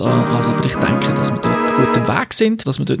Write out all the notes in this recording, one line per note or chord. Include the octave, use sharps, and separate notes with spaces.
D#3 G3 A#3 D4
C#3 F3 G#3 B3 D#4
A#3 D#4 G#4 B4 E5